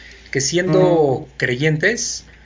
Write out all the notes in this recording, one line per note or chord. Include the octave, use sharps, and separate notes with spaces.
D#3